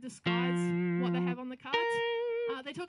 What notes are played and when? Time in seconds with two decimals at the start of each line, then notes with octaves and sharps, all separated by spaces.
0.27 F3
1.74 A#4